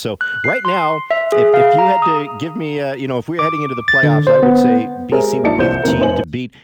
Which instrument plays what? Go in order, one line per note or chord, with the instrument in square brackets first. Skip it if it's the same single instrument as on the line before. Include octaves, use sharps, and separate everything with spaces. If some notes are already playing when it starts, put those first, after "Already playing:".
[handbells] F#6
C7
C6
E5
G#4
F5
A#5
D#6
[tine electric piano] D6
A6
D3
C5
B3
[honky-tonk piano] G#3 G4 G#4 A#4 C5 E5
A#1 D#4 D5 D#5 A5 C#7
C2 E3 C5 E5 G6 E7
F1 E2 C3 A#4
F1 D#4 C5 G#5 F#7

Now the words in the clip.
So right now, if if you had to give me, uh, you know, if we we're heading into the playoffs, I would say BC would be the team to beat.